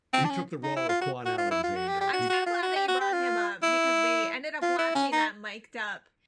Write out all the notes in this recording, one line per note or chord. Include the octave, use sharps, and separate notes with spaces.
C4
D4
C#4
D#4
E4
F4
F#4
F#4
F4
E4
F4
F#4
G4
G4
F#4
F#4
F4
F#4
G4
F#4
G4
F4
E4
F4
E4
C#4
D#4